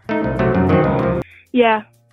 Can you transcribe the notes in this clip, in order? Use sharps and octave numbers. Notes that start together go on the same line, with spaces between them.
A3 D#4
C2
C3 F#3 A3
F#2
D#3 F#3 C4
C#2
C3 F3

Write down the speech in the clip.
Yeah,